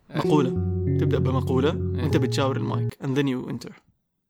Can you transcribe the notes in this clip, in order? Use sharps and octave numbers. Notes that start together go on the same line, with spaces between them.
F3 F#4
F#2
C#3
F#2
F3
F#2
A#2 G#4
A#2
A#2